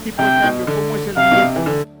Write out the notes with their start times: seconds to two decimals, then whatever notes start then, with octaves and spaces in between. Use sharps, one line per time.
0.18 C3 G5
0.44 B2
0.67 D3
1.17 C3 F5
1.32 B2
1.42 C3
1.56 E3
1.66 D3